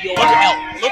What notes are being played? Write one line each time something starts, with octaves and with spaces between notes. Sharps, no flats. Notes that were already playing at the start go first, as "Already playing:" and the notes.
F4
D#4
F4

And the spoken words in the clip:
your look at, help. Look